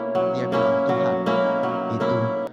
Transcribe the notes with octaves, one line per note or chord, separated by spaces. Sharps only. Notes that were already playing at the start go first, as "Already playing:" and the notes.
Already playing: A#3 C#4 E4
F#3
A#3 C#4 E4
F#3
A#3 C#4 E4
F#3
A#3 C#4 E4